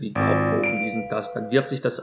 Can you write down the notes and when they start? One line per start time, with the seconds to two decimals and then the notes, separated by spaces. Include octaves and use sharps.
0.15 G#1 F4 D5
0.64 B4 F5 D7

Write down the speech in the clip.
wie Kopf oben, dies und das, dann wird sich das